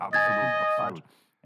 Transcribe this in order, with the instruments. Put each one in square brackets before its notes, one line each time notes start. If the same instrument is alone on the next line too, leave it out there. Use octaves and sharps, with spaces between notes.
[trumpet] D#5 [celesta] G#5 G#6 A6